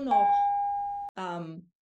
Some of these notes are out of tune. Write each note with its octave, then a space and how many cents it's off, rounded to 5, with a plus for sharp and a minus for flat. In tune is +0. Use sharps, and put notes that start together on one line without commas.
G#5 -45